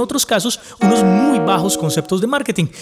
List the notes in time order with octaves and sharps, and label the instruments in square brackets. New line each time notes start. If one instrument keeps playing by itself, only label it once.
[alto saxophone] A#3 [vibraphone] D#4 A#4 C#5 [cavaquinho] F#4